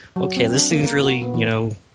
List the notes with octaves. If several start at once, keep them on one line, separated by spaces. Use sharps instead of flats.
F#3
C4
D4
A#3
A#4
F#4
B3
E3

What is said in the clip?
okay, this seems really, you know,